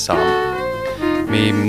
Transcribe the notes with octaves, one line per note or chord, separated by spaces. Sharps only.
F#4 A4
C5
D#4 F4
A#3 D4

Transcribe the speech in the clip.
sám. Mým